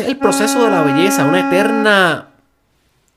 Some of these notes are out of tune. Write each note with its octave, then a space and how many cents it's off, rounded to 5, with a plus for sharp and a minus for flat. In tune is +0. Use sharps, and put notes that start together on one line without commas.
C#4 -10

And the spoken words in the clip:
es el proceso de la belleza, una eterna